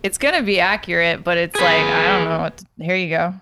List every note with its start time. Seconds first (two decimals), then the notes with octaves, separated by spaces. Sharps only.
1.55 G#4 B4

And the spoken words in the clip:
It's going to be accurate, but it's like I don't know what here you go.